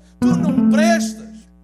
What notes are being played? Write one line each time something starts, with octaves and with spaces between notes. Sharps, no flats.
B3
F3
G#3
C4
A3